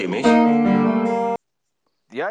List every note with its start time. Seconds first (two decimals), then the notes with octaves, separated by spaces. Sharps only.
0.23 A#3 D#4
0.44 D3
0.65 D3 G3
0.84 A3
1.05 A#3